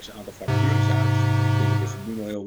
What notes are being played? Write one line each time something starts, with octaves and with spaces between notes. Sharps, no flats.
G#2 C3